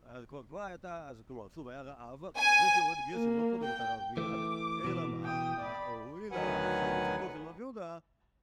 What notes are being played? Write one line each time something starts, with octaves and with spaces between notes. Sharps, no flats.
G#5
A#3
G5
E3 A3 D6
B2 E3
G5 D#6
D5 B5
D2 D#3 F#3 B4 F#5 G#5